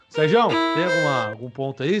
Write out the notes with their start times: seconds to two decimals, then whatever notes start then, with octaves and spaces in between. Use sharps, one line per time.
0.14 A#4
0.49 E4
0.87 C5